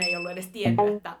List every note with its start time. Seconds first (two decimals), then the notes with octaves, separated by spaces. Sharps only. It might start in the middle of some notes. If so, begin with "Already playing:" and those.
0.02 E7
0.65 A#2
0.78 G#3